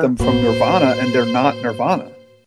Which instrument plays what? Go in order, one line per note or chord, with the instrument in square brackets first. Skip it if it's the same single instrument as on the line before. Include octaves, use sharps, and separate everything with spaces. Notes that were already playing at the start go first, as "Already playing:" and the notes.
[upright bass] A2 [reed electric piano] A#3 F#4 B4 [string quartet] C5